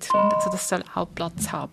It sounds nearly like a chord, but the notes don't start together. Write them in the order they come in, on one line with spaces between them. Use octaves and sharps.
C6 D#5 B5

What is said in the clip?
zu finden. Also das soll auch Platz haben.